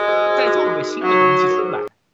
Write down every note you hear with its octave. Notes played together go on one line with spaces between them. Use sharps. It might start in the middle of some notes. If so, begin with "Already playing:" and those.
Already playing: G#3 F#4
G#4
G#4
F#4
D#4
F#4
F#3
F#4
G#4